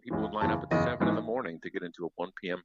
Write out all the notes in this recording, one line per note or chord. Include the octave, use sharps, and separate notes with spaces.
C#2 C#3 E3
F#1 E2 C#3 E3 A5
F#1 E2 C#3 E3 D#5
G#1 G#2 E3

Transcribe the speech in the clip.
People would line up at seven in the morning to get into a one p.m.